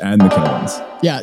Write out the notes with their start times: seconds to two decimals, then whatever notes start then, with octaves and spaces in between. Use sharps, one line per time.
0.20 D#4
0.31 D4
0.45 C4